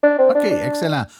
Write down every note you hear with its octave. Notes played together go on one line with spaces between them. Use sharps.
D4
C4
D4
D4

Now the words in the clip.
OK, excellent.